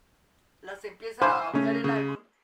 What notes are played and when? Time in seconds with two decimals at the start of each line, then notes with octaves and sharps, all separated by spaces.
1.22 C5 F5 G#5 B5 C6 D6
1.53 C#3 A3 C#4
1.84 C#3